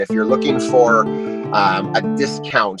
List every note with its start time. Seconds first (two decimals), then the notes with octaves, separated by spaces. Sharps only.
0.10 A3
0.29 G4
0.49 E4
0.68 D3
0.87 A3
1.06 G4
1.26 E4
1.45 D3
1.65 F3
1.84 D3
2.04 A3
2.24 D3